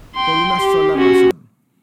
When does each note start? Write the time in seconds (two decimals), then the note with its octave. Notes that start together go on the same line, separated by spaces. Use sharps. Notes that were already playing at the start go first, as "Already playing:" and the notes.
0.15 G5 C6
0.61 G4
0.96 C#4 F#4